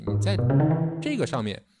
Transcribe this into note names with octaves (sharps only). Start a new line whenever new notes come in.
G#2
B2
C#3
D#3
E3